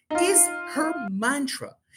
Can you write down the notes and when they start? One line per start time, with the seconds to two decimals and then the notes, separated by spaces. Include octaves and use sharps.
0.10 D#4
0.15 F4